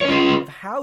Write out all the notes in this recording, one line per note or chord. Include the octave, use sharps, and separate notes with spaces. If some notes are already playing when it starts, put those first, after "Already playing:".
C#4 F4 G#4 C#5